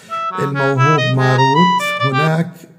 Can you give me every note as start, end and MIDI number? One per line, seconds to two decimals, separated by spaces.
0.10 0.30 76
0.31 0.48 54
0.53 0.70 61
0.77 0.95 64
0.98 1.10 75
1.16 1.35 56
1.38 1.51 82
1.55 1.77 83
1.79 1.98 74
1.99 2.07 74
2.12 2.25 67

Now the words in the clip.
الموهوب ماروت هناك